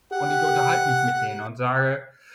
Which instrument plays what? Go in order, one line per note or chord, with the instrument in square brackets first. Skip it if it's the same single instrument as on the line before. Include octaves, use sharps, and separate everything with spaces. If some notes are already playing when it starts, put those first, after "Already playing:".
[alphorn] G4 [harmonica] F#5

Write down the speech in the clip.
und ich unterhalte mich mit denen und sage,